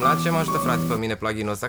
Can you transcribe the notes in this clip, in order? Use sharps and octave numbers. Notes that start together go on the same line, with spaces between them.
E2 D6
G3
C#6
E2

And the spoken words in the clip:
La ce mă ajută frate pe mine pluginul ăsta?